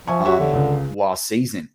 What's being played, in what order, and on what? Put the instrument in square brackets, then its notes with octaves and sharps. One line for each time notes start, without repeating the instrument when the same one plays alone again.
[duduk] F3 [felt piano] E5 G#5 C#6
[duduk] F#4 [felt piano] G4 C#5 E5
[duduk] D3
[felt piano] C#2 C#3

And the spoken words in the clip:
um, last season.